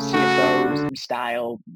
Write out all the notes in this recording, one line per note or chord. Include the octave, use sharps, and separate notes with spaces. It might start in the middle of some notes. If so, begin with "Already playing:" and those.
Already playing: C#3 A3
A3 F#4
D4
D3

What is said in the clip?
CFO style